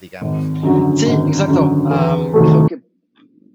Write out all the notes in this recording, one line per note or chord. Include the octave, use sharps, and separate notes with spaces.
G#1
F#2 D3 F#3
G#1
F#2 D3 F#3
E2
C3 D#3 F#3 A3